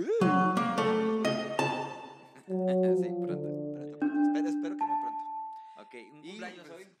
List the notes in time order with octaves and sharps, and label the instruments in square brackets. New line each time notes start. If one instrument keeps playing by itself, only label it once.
[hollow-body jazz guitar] F#3
A#3
A3
D#5
A5
[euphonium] F#3
F3
D3
[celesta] D4
A5